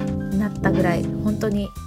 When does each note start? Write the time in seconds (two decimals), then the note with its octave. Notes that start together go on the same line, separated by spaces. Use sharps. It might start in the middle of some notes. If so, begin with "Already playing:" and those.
Already playing: D3 G3 C4
0.61 C#3 E3 G#3 C4 E4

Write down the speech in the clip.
なったぐらい本当に